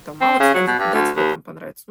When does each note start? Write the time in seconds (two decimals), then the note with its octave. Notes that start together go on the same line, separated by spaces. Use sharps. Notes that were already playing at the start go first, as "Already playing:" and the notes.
0.21 C4
0.40 C#3
0.54 F#3
0.67 B2
0.79 G2
0.94 D2
1.17 D#2